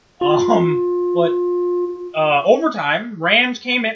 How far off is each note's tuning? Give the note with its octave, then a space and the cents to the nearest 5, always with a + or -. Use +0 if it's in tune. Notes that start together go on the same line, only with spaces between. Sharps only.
F4 +25